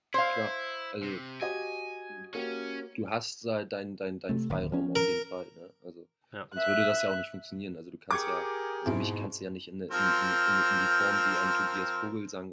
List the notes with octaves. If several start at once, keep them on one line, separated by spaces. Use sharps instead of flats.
E4 C5 F5
C3
F#4 G4 D#5 G#5
A#3 C#4 F#4 G4
C3 A3
D1 D#2
F3 C#4
A#4
E5 F#6
G4 G#4 A#4 D6 G#6 C#7
F2 G#2 B2 E4 D7
F3 C4 A#4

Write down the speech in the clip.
Klar. Also du hast deinen dein, dein Freiraum auf jeden Fall. Ne? Also ja. sonst würde das ja auch nicht funktionieren. Also du kannst ja, also mich kannst du ja nicht in, in, in, in die Form wie ein Tobias Vogelsang